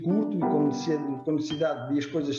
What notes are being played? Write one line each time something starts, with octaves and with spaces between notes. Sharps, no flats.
D4
G3 B3 E4 A#4
G7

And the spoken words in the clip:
curto e com necessidade de as coisas